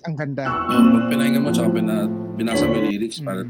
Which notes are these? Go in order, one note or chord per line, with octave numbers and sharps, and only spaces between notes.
C#6 E6 F#6
A#2 C4 F#6 E7 F#7
A2 F3
D3 C#5 B6 F#7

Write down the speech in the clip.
Ang ganda. Oh, pag pinahinggan mo tsaka pina, binasa mo yung lyrics, para Mm.